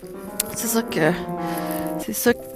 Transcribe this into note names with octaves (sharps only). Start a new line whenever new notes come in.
F#3
G3
G#3
A3
A3
A#3
B3
G3
F#3
F3
F3
E3
D#3
E3
D#3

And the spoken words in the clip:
C'est ça que c'est ça